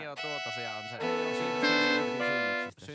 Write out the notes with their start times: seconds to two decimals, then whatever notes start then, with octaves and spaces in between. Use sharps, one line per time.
0.16 E5 F#5
1.00 B3 C#4 A4 E5
1.63 D4 C5
2.20 F4 D5